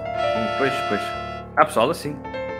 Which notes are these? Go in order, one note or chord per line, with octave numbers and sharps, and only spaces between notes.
F4 E5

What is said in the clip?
Hum, Pois, pois. Há pessoal assim.